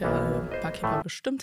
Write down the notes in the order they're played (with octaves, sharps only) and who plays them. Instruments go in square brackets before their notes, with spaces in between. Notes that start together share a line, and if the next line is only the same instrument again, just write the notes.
[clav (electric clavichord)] B1 E3 A#3 B3
C5 D#5
A2 E3 A3